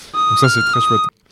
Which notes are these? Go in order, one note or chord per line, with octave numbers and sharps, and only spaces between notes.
D#6
F6
D#6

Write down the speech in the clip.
Donc, ça, c'est très chouette.